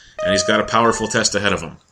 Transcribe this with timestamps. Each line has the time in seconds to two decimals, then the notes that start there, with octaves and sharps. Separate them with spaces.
0.19 D#5
0.85 A5